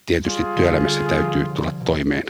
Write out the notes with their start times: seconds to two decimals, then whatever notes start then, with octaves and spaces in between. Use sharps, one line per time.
0.24 G3 F4 G#4
0.56 D3
0.87 G4
1.18 F3
1.49 C2
1.80 B2